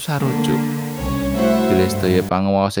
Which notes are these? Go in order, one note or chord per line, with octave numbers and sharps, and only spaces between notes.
D3 A#3
C2 C#4 C#5
A3 E4 F#4 C5 E5 F#5
G2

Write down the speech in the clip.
sarujuk. Bilih sedaya panguwaos